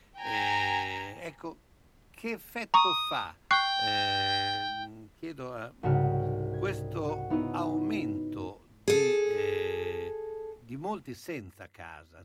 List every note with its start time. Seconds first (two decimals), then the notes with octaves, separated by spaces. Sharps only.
0.18 G5 G#5 A#5
2.74 A#5 C#6 D#6
3.51 G5 C#6 F#6 C7
5.83 C2 G#2 C#3 F#4 A5 F6
6.54 G#6
7.09 F#4
7.30 B3 D#4 E4 C#5 D#5
8.88 G#4 A4